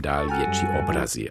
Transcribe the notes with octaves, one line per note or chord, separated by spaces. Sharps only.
A4 C#6
F#4 A4 G5 G#5 A#5 F6
F#2 G3
F3 E4 G4